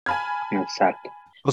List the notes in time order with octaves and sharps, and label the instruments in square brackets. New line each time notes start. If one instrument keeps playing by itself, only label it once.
[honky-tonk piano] G#5 A5 B5 F6 G#6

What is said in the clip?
Exacto. O